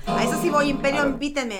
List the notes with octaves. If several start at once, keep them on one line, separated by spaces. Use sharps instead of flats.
E3 F3 G3 G#3 A#3 F4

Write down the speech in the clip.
a esa sí voy, Imperio, invítenme.